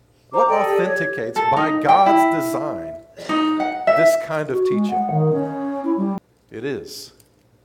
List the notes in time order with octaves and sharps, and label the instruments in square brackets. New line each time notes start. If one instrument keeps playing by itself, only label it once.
[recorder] C5 [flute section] A#5 D6
[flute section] A4 D5 D#5 [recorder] G5
[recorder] G4
[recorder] G4 [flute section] C#5
[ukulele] A4
D#4
G5
E4
D#4
F#5
E5
[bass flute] F#4
G#3
F#5
D#3
C#4
E4
G3